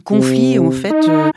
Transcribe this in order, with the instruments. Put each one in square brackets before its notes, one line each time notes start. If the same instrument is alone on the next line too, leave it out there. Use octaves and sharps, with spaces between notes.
[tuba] C3
[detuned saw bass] D#4